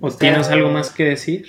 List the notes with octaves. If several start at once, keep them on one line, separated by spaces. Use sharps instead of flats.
D#3
B3
C#4
C3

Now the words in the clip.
¿O tienes algo más que decir?